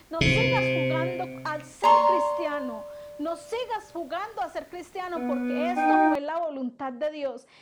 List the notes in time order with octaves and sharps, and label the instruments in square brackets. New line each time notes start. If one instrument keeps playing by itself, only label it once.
[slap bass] C3
[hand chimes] D5 [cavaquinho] A#5 C6 C#6
[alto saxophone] B3
[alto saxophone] D#4 [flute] G5